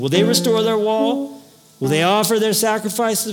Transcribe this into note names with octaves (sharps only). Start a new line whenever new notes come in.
F3 C#4
C#4
G3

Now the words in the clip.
Will they restore their wall? Will they offer their sacrifices?